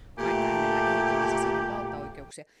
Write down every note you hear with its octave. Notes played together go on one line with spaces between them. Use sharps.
A#2 A3 G4